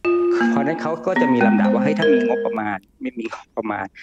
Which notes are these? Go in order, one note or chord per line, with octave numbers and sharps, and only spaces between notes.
F4
A#3
B3
G#3
C5
A#4